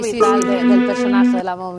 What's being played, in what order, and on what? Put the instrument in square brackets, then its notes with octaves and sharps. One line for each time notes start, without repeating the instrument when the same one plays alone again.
[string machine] B3 [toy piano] A4